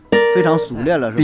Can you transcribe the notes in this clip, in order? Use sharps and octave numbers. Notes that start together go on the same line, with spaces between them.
A#4 D5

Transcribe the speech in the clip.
非常熟练了，是吧？